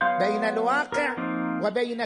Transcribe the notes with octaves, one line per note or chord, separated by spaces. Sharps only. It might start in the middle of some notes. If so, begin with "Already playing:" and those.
F#3 B3 F5 C6 G6
B3 A#4
F3 A#3 C4 D#4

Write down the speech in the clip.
بين الواقع وبين